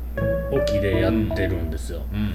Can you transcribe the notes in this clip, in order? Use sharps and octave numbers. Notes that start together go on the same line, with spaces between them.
A2 E3 C#5
D5
A2 E3 E4
E4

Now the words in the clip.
おきでやってるんですよ、